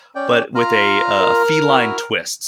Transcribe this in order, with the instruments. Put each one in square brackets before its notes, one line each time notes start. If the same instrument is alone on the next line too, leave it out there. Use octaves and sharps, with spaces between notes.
[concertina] C#4 D5 G5
F4 A#5 F6
[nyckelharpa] A#4
[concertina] E4 F#4 E5